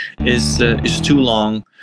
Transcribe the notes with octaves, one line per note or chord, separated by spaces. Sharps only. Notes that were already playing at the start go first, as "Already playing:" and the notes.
D2 D3
E1
D3
E3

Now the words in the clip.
is uh, is too long